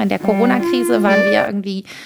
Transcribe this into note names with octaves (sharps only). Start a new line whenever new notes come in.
G3
F4
D5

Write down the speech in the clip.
In der Corona-Krise mhm. waren wir irgendwie,